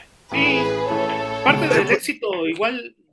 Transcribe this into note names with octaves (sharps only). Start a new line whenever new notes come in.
A1 A2 E3 G#4 B4
A1 A2 E3 A4 C#5
C#2 B2 G#3